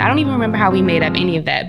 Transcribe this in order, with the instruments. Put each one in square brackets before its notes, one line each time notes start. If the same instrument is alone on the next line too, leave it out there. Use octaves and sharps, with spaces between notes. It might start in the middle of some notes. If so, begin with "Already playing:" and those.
Already playing: [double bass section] G#2 [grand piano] C3
[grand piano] C4
G#3
F3
[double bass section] G2 [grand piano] C3
[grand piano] C4
G#3
F3
C#3